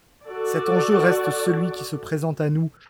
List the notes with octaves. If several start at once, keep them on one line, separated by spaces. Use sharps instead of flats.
F#4 A4 D5